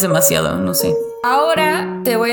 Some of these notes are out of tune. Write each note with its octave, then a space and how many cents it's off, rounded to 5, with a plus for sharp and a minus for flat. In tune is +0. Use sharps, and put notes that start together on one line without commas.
C#5 +5
A#4 -15
F#3 -10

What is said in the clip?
demasiado, no sé. Ahora te voy